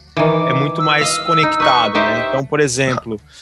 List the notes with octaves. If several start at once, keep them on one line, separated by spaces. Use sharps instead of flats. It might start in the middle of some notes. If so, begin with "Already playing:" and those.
D#3 E3 D6
E6
D#5 F5
D#4
D#4 B4 C#6
D#4 G4 C5 E5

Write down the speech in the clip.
é muito mais conectado, né? Então, por exemplo,